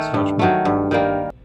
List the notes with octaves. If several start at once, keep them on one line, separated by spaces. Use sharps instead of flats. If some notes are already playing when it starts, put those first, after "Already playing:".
Already playing: D#3 A3
G2
D#3 F#3 A3
G2
D#3 G3 A#3